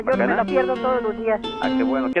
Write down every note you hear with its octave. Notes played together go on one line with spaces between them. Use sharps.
G3
F#4
A#3
A4
C4